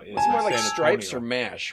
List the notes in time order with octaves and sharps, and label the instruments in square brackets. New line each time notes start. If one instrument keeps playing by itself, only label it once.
[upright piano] G#5 [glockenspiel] A5
[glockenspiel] E6 G#6 D7 F7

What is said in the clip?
in, It was in more like San stripes or mash.